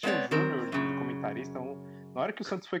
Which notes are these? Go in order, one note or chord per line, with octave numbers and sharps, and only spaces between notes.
G#3 A3 B3 C4 C#5 D5
D#3 C4 A#4
F#2 C#3